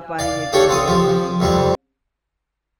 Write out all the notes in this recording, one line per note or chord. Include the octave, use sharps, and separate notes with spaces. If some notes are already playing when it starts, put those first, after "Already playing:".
D5 F5
D4 G4 A4 C#5 F5
C4 F5 D#6
F3 G4
F2 G3 C4